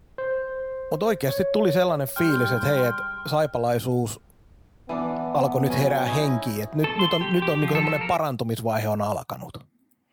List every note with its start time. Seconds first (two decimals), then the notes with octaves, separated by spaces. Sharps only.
0.18 C5
1.28 C#5
2.16 G#2 G3 G5 C6 F6
4.89 E3 B3 D4
5.69 F#3 C#4 B4
6.06 C#4 D#4 E4
6.84 A4
6.99 C6
7.21 G4
7.42 G4
7.62 F3
7.75 A4
7.86 A4
8.01 A#4